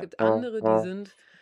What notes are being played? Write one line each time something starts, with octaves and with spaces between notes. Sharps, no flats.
A2
A2